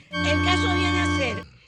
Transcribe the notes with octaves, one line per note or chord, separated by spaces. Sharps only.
F2 D4 C#6 G6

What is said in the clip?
el caso viene a ser